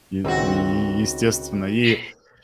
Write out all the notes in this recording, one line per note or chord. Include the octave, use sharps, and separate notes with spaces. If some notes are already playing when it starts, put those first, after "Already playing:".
C#2 D#3 C4 F#4 F5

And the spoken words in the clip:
И, и, естественно. И